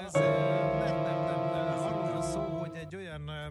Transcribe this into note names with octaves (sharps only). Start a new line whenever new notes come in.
D3 D#3 F3 E4 A#4 C#5